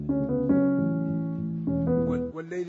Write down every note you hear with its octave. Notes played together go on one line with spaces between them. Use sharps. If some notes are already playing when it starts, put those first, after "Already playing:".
Already playing: D2
C#4
C#3
B3
F#3 C#4
A1
A1
A1
E1 C#4
B3
E2
B3